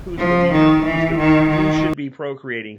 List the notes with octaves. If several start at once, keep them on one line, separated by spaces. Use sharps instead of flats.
F3
D#3
E3
D#3
D#3